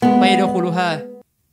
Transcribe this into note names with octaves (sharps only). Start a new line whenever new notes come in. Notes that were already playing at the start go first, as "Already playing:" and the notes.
G#3 B3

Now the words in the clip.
فيدخلها.